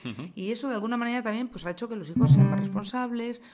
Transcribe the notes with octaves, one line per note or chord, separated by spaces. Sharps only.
B3
D3
C#3
G3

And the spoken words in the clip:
Uh -huh. Y eso de alguna manera también pues ha hecho que los hijos sean más responsables,